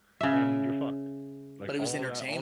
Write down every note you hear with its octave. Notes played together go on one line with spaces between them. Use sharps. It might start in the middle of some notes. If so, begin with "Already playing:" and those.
C#3 E5